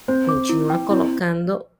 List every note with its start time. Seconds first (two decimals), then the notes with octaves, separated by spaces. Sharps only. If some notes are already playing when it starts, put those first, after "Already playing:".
0.08 C4 C5
0.29 D6
0.49 E4
0.70 G5
0.90 C4 E4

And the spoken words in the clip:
continua colocando